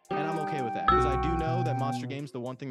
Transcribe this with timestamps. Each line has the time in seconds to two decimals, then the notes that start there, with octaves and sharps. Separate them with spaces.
0.11 G3 D#4 G5
0.88 B1 F#4 C#6 E6
1.47 B2